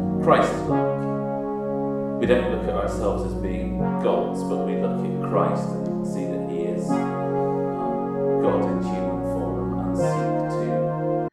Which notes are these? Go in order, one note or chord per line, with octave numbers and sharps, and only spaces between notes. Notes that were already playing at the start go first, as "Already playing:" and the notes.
Already playing: G#1 F#2 D#3 F#3 A#3
C#3 G#3 C#4
A#1 G#2 F#3
C#3 F#3 A#3
C#3 F3 G#3
C#3 F#3 A#3 C#4 G#4
A#1 A#2 F#3 C#4
D#3 A#3 F4 C5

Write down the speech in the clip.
Christ-like. We don't look at ourselves as being gods, but we look at Christ and see that He is um, God in human form and seek to